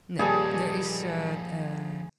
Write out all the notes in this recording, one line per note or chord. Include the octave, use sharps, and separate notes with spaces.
D#1 F3 G3 D#4 G#4 G#5 A5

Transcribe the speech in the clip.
Nee, er is, eh, eh,